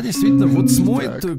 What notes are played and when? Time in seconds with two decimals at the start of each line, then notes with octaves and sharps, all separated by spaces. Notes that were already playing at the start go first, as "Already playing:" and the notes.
0.15 C#4
0.25 C3 C4
0.51 C4
0.55 B2 B3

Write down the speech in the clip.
действительно, вот смоет Так.